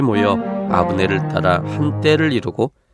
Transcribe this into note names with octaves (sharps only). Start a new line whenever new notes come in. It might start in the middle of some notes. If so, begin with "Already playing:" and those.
A#3
G3
F3
D#3
G#2
G#2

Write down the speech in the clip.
모여 아브넬을 따라 한때를 이루고